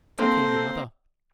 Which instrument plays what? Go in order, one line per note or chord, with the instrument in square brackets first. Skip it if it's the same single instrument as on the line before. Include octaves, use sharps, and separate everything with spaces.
[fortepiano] A#3 C4 [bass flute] A4 [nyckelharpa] C5